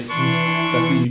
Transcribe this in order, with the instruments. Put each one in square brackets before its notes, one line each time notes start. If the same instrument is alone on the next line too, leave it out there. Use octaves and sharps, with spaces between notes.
[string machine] E3 [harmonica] D4 C6 C#6